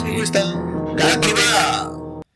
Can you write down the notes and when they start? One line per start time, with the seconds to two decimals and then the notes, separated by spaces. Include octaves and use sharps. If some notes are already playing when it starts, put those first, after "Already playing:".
Already playing: E2
0.14 E2
0.34 F3
0.55 E1
0.74 D#3
0.94 D#3
1.15 D#3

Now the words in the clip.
Sí. güey, está. Cada que iba